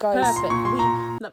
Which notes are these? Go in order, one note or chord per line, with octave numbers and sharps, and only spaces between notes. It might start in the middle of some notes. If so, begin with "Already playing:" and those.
A#2 A#5
C6
A#2 C#6
C6
A#2 A#5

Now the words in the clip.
guys. perfect we not